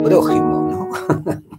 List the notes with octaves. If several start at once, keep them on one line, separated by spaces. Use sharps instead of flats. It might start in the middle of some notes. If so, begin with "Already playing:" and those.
Already playing: D#3 A#3 D#4 G#4
F#4